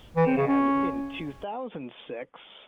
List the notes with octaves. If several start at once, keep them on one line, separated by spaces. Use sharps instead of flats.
E3
C4
C#3
C#4